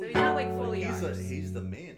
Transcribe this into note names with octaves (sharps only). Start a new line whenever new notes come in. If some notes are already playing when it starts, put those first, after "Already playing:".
F#2 F#3 A3 A4 F#5 C6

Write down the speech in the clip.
Well, he's yeah, not like fully he's ours. a, he's the man